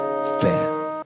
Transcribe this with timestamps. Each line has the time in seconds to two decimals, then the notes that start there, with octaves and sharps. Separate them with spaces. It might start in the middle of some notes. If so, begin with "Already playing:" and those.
Already playing: C#3 D#4
0.41 D#3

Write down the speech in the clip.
Fé.